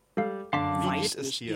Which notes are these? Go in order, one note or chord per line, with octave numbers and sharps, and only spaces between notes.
G3 A4 F5
F#2 D3 F5 A5 C6 D6 B6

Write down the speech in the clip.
Wie Weicht geht es nicht dir?